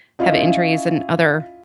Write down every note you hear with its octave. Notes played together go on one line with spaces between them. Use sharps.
C#4 E4 F4 D#5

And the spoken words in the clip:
have injuries and other